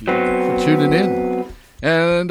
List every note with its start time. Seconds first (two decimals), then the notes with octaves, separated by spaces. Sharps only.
0.08 F#3 B3 C4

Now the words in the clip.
you for tuning in. And